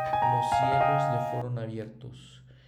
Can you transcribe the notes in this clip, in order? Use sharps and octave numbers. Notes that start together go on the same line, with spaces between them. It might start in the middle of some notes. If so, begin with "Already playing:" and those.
Already playing: D#5 G5
G#5
G5 A#5
F5 G#5
D#5
F5
D#5 G5